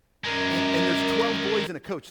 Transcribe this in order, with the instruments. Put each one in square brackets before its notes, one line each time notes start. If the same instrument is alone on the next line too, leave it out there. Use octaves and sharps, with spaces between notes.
[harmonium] F#2 [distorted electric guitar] D#3 G#3 [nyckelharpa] A#4 D5